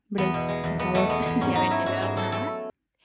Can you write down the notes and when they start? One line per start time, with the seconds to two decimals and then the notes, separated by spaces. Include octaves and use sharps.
0.18 E2 B3
0.34 B2
0.48 G#3
0.64 E2
0.79 E2 B3
0.94 B2 A3
1.10 G#3 B3
1.26 E2
1.41 G#2 C#4
1.55 F#3 D#4
1.71 A3 E4
1.86 G#2 F#4
2.02 G#2 G#4
2.16 F#3 A4
2.32 A3 A4